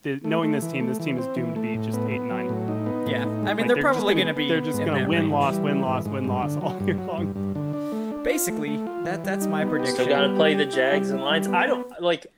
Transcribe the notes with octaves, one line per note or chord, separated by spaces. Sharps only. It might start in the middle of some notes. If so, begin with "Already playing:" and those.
A3
A3
E3
A3
E3
C4
E3
A3
A2
B3
B3
F#3
A2
D#4
B3
A2
D#4
G#3
B3
B3
G#3
B3
B3
B3
G#2
G3
G#2
E3
G3
E3
G#2
G#2
G2
D3
F#3
G2
F#3
G2
G2
D3
D4
A3
D4
F4
A3
A3
F4
E3
G3
D#4
B3
G4
B3
G3
G4
G4
E4
G3
E4
G3
B3
B3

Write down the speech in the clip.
the, knowing this team, this team is doomed to be just eight and nine. yeah. I mean, Like, they're, just probably going to be. They're just gonna win, range. loss, win, loss, win, loss all year long. Basically, that that's my prediction. Still got to play the Jags and Lions. I don't like.